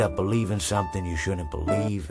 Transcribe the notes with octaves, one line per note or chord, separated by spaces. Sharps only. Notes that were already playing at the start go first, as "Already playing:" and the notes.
Already playing: E3 G3 D4 D6
A5
D3 A3 D4 E5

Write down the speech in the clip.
up believing something you shouldn't believe